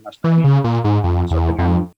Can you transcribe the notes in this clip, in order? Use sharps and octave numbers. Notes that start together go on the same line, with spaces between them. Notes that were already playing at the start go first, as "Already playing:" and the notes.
E3
C#3
A#2
G#2
F2
E2
F2